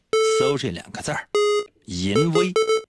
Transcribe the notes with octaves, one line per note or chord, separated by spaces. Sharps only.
A4
G#4
A4
G#4
A4
A4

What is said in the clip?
搜这两个字儿，淫微，